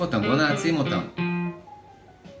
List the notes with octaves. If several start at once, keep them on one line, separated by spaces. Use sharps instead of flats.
G#3
G#3
G3
F3
F3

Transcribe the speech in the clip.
אותם, בואו נעצים אותם.